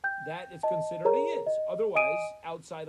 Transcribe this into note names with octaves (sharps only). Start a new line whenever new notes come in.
G5 G6
D#5 A5
G#4 A#4 C#5 A#5
D#5
D#5 G#5 D#6 D7 D#7